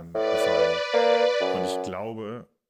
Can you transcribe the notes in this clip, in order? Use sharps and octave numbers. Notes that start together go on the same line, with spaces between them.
A2 B4 D5
A#3
F#2